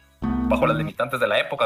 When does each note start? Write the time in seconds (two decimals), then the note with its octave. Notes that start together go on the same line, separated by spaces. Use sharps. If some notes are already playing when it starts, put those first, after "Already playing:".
0.22 C2 A3 B3
0.62 D#3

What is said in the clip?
bajo las limitantes de la época.